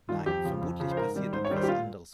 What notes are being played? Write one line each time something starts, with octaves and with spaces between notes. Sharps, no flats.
D#3 G3 F4
F2 G4
C#3 F3
F2
C#3 F3
C5
G#2 A#4
D#3 G3
G#2 C5
C#5
D#3 G3
C5
G4
A#2 F4